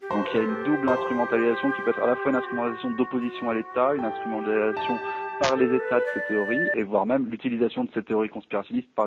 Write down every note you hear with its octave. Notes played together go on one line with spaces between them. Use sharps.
G4
F#4 C5
B4
A4
G4
G4 C5
F#4
G4
F#4
F#4
A4
G4 G5
A5
A4
B4
D5